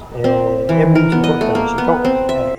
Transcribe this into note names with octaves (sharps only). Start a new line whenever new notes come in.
C4
E3
A#4
B3
D#5
A3
A#3
B3
C4
E5